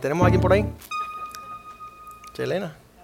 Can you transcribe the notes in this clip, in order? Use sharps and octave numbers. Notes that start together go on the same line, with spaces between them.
D#2 A2 D4
D#6